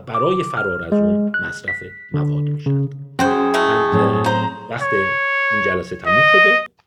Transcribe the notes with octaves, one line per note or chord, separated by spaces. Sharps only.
D6
F6
G#3
F#6
B6
D3
C#3
F#2 C4 F#4 G#4 C5 G5
G#3 A3 E4
A2 F#3 C4
C5 A#5
C#5
D#5